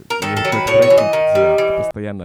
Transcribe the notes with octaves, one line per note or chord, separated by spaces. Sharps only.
A#4
D#3 A4
A4
F#3
B4
A2 C#5
C#5
E3
D#5
D#3
G3
E3